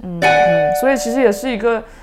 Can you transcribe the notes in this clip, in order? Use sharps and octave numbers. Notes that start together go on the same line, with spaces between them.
D5 F#5 G#5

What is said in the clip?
嗯嗯，所以其实也是一个